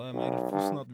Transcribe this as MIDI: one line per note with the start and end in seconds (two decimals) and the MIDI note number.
0.13 0.49 35
0.51 0.73 43